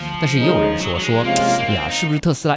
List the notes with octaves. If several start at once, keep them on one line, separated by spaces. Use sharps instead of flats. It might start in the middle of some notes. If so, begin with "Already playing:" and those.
Already playing: F3
C#3 G#3 D#4
F#3
F#3
G#3
C3 F3 G#3 A#3 C#4 F4
A#3
C4
D#4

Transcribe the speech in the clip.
但是也有人说说，哎呀，是不是特斯拉？